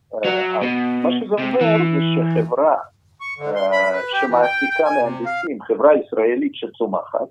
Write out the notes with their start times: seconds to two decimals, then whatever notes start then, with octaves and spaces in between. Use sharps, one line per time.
0.25 F#3
0.62 B2
1.39 C3
1.61 E3
3.21 C#6
3.38 D3
3.56 C6
3.72 B5
3.93 B4
4.12 G4
4.28 E3
4.42 G5
4.70 G5
4.85 G#5
5.02 C3
5.26 F5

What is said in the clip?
Uh, מה שזה אומר זה שחברה uh, שמעסיקה מהנדסים, חברה ישראלית שצומחת,